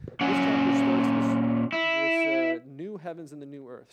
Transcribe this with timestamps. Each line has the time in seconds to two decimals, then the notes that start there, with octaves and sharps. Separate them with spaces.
0.21 A#2 C#4 F4 F#5
1.72 E4